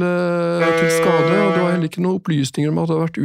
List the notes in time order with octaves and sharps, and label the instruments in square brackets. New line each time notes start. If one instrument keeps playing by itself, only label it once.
[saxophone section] E3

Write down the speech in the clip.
eh, til, skade, og det var heller ikke noen opplysninger om at de hadde vært